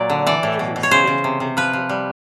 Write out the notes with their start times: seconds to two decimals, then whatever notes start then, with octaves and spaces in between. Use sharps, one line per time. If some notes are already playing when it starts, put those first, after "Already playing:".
Already playing: A#2 F#3 D5
0.10 D3
0.27 E3 D5
0.43 A2
0.59 B2
0.76 B2
0.83 C#5
0.91 C#3 C5
1.07 C#3
1.24 C3
1.40 C3
1.57 F3 B4
1.73 F3
1.89 G3